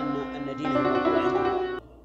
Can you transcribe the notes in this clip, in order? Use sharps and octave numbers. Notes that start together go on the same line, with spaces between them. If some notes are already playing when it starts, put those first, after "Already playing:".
Already playing: C4
C4
D4
F#4
F#4
E4
E4
F#4
G4
F#4